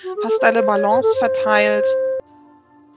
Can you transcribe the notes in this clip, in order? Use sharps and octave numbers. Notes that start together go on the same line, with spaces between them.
F#4
G#4
A4
C5
C5
C#5
C5
A4
C5